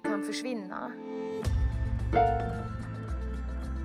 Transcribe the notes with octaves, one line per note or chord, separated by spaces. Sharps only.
D4 A4
A4 A#4 F5 F#5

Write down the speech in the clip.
kan försvinna?